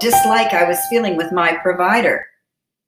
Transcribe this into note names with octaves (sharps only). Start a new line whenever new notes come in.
G5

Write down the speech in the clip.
dislike I was feeling with my provider.